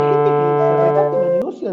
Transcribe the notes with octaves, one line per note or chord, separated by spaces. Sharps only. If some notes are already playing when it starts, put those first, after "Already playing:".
Already playing: D3
E5
E5
D5
C5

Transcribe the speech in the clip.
gente que se reparte los negocios